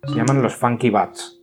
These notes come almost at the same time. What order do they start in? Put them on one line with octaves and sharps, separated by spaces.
C#3 D4 D#4